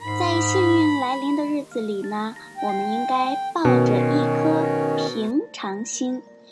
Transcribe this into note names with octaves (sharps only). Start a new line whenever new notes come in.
G#2 B5
G5
B2 D#3 C#4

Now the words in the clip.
在幸运来临的日子里呢，我们应该抱着一颗平常心，